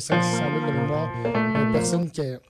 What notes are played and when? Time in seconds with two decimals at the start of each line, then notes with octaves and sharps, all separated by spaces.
0.12 A#2 F3
0.33 A#3
0.53 A#3
0.74 A#2
0.94 A#2
1.14 A#2
1.25 A#3
1.35 A#2 A3
1.55 A#2 A3
1.75 F3 A#3